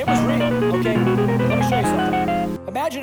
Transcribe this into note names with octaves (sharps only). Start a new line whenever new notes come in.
B2 A#3 D#4 F#5
D#5
D#5
D5
B4
G#4
F#4
F4
B2 G#3 B3 F4
F#4
G#4
A#4
B4
D5
G#5
F#5
F3 G#3 D#4 G#5
F#5
F#5
F5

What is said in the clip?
it was real, okay? But let me show you something. Imagine